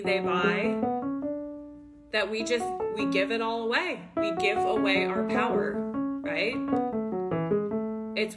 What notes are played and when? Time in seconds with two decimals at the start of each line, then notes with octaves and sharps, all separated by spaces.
0.05 F#3
0.24 F#3
0.39 F#3
0.43 G#3
0.63 A3
0.83 B3
1.02 C#4
1.22 D4
2.40 E4
2.60 F#4
2.80 A4
2.99 C#4
4.17 E4
4.37 F#4
4.56 F#4
4.76 C#4
4.95 F#3
5.15 A3
5.29 A3
5.35 B3
5.50 F#3
5.54 G#3
5.74 A3
5.94 C#4
6.24 D4
6.53 C#4
6.68 C#4
6.72 B3
6.93 A3
7.12 F#3
7.31 E3
7.51 G#3
7.71 A3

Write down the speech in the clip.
they buy that we just we give it all away. We give away our power, right? It's